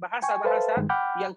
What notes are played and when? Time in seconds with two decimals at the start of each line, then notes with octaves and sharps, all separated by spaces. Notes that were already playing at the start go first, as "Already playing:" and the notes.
0.22 G5 G#5 C#6
0.44 A4 B4 C5 E5 F5 A5
0.77 G2 D#3 G#3
0.89 F#5 G5 B5 D6 F6 G6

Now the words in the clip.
bahasa-bahasa yang